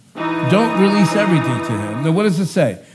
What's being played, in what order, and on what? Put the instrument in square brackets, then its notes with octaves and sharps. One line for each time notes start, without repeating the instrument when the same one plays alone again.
[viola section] E3 D#4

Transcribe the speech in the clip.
Don't release everything to Him. Now, what does it say?